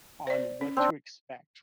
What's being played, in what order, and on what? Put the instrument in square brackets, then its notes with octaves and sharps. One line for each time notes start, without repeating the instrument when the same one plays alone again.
[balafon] C5 D5
C#4
[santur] C4 D4